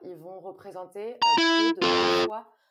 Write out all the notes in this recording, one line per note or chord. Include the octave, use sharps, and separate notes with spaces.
A#5
E4
F4 A4